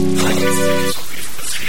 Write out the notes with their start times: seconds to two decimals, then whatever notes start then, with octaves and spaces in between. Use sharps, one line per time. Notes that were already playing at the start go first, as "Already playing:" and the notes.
Already playing: G2 E3 G3 C#4 F#4
0.41 B4 D5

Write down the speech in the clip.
äh,